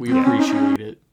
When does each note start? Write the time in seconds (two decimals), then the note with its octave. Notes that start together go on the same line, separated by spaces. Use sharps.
0.08 C4
0.24 C#4
0.38 D#4
0.49 D#4
0.53 C#4